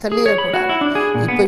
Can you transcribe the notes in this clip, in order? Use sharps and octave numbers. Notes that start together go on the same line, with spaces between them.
G#4
C#5
B5
F#4
E4
D4
G#4
A#2
B3